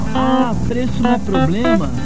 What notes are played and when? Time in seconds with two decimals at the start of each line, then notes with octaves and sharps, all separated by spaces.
0.15 C4
1.05 B3
1.34 C4
1.65 E4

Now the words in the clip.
Ah, preço não é problema?